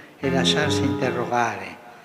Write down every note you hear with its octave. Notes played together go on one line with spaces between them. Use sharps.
F2 F3
G#3
G2 C#3
C#3
F3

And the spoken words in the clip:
e lasciarsi interrogare,